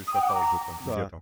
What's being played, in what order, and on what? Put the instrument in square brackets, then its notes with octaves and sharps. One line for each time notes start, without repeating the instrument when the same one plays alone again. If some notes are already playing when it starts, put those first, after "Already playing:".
[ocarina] D#6
G5
F#5
D6
A#5